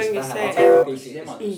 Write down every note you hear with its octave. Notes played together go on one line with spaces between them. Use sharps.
F4 G4 B4 F5